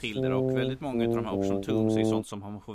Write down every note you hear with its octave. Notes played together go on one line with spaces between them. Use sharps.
C3
A#2
G2
A2